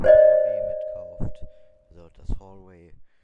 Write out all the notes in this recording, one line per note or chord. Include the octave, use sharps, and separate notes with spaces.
C5 D5 D#5